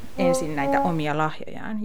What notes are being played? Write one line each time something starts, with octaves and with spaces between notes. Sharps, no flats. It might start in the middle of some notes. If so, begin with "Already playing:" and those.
C4
C#4